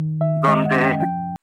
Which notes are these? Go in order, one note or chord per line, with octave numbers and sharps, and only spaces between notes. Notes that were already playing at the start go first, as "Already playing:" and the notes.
Already playing: D#3
D#3 E5
G#3 D#5
F#5
C#4
G5
F3 G5